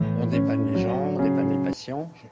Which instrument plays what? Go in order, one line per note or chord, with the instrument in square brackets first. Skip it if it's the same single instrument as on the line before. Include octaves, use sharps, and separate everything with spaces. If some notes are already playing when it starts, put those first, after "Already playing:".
Already playing: [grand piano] A2 [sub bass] E3
[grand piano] C#4
F#3
C#3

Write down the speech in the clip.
On dépanne les gens, on dépanne les patients.